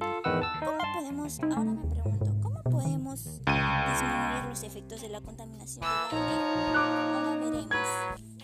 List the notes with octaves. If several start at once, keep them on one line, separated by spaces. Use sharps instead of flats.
F4 A4
E2 G#2 D#3 B4 F#5 E6
A5 E6
D#4
A5 C6
D#4
A3
D#2
G#2
G#2
B2
D#3
C#2 D#7
E3 A4 E6
F3 D#4 C#5 A#5
D6 F#6
F#3 B4 G#6